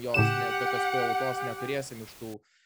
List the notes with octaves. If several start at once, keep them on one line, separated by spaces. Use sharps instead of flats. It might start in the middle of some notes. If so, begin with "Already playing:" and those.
A2 C#3 G4 F#5 E7